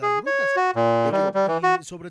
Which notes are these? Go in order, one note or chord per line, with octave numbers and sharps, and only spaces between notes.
G#4
C#5
F#4
A#2
G3
G3
E3
F#4